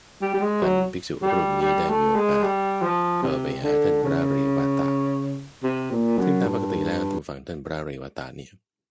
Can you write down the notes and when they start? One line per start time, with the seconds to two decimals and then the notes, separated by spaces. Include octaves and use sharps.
0.22 G3
0.34 G3
0.41 G#3
0.62 F#3
1.22 G3
1.62 G3
1.89 A3
2.15 G#3
2.43 G3
2.82 F3
3.23 C3
3.63 D3
4.04 C#3
5.63 C3
5.91 A#2
6.18 F#2
6.44 G2